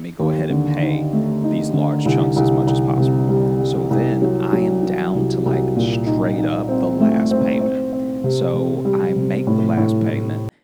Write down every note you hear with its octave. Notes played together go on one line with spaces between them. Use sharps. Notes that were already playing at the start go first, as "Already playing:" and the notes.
D#2
D3
D#4
A3
D#4
D3
C2
C2
C2
C3
G3
G3
C2
F#3
F#3
F#3
C2
C2
A#2
D#4
D#4
C4
A3
C4
C4
C4
C3
C3
G3
C3
A2
A2
A2